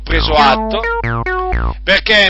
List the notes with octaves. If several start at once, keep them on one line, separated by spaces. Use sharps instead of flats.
A1
A3
A#4
A#2
F#4
A#1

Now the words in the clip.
preso atto perché